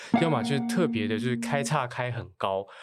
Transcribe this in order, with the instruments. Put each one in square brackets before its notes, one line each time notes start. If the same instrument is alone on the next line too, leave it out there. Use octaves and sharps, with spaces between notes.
[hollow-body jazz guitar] A#3 F5 F#5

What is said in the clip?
要么就是特别的，就是开叉开很高，